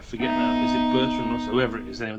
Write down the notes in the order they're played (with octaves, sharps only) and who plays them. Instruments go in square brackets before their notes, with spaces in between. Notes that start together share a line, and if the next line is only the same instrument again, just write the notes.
[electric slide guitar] B3 E5 A#5 [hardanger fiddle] D#4